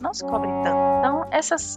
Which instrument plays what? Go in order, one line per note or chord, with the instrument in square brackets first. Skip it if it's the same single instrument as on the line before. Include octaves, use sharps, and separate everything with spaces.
[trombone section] F#3 C#4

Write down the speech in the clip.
não se cobre tanto. Então, essas